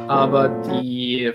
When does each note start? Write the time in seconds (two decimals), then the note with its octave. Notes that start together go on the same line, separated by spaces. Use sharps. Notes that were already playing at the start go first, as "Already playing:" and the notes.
Already playing: A#2
0.13 F#3 A3 C4
0.40 A#2
0.67 F#3 A3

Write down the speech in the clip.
aber die